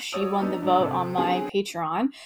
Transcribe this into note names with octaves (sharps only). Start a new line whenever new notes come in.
F#4 C#5 D5 D#6 E6
B3 D4 D#4 F#4 A#5
G2 D3 D5
C3 C4 A4
D3 F#3 B3 C4 G#4